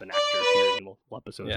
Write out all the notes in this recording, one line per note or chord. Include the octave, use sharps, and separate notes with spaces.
D5
B4